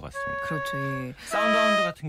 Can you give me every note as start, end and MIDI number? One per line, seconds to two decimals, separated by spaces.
0.15 1.00 73
1.33 1.74 64
1.33 1.90 75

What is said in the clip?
같습니다. 그렇죠. 예. SoundHound 같은